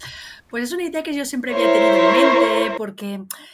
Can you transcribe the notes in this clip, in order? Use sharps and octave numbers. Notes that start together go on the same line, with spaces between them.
E4 A#4 C5 C#5 E5